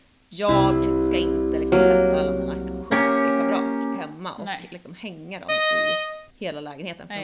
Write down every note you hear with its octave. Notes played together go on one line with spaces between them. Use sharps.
C2 E4
F#3 A#3 F6
A#3 C#4 G4
D#5